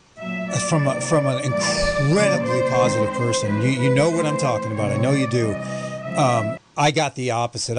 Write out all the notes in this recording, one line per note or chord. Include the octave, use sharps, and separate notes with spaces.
A#2 F#3 A3 E5
D5
C3 D#3 F#3 A#3
A2 E3 G3 A#3 D5
D5
C#3 F3 A#3 D5
C5
D#3 G#3 C4
C5
C#3 E3 G#3 B4
B4
E3 A3 C4 C5
C3 D#3 F#3 A3 C4 C#5
D5
C3 E3 G3 D#5
C#3 F3 G#3 E5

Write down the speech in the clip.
uh, from a, from an incredibly positive person. You you know what I'm talking about. I know you do. Um, I got the opposite.